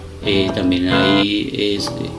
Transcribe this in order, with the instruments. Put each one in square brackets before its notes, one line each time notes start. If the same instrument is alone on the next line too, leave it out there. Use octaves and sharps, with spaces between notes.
[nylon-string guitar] F#2 A2 E3
[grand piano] C#3 F#6 E7 [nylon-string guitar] A3 [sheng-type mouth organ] B4 F5 C6